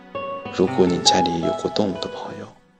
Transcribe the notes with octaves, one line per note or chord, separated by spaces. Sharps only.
C#5
B3
C3
A4
G#5
E5
B4